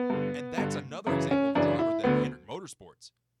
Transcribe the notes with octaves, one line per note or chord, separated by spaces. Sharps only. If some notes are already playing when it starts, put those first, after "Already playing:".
Already playing: B3
G2 D3
G2 D3
F#2 C#3 E3
C#4
F#2 C#3 E3 D4
E4
D2 D3 B3